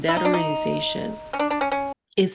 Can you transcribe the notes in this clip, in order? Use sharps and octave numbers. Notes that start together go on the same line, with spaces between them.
E4
D#4
D4
D#4
C#4
D4
D4
C#4
C#4